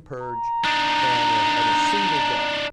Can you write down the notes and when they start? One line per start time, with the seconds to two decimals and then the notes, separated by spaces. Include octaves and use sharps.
0.22 A#5
0.64 D4 D#4